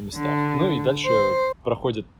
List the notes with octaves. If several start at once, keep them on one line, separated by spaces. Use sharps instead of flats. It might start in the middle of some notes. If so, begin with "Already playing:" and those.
D3
C5